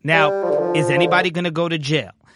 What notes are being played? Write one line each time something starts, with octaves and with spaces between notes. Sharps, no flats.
G3
F3
D3
F3
F3
D3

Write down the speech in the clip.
Now, is anybody going to go to jail?